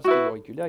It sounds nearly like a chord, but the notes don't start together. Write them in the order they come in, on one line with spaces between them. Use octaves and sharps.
F#4 E4 B4